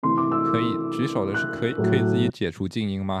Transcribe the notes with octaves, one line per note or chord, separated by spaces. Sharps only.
C3 E3 A3 C6
D6
E6
F#6
A2 F#3 A3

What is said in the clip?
可以举手的是可以可以自己解除静音吗？